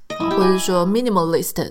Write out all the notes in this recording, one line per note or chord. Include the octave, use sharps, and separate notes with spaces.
D#5
E4
G4
G#5